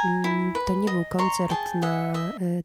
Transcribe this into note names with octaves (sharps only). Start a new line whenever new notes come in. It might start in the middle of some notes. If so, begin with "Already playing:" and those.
Already playing: G#5 A#5
E4
B4
D#5
C#5 A#5 C6
G#4 G5 A5
D#5 E5 F#5
D#5 E5